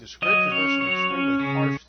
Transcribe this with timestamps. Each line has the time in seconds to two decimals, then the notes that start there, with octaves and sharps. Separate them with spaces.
0.22 F#3 D#5
0.51 C#4 C#5
0.81 F#3 C#5
1.11 C#4
1.39 C#3 C#4